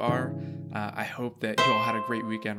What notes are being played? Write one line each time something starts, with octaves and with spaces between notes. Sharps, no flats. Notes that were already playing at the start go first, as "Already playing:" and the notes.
G#2 C#3 E3
C5 E5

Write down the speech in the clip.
are, uh, I hope that you all had a great weekend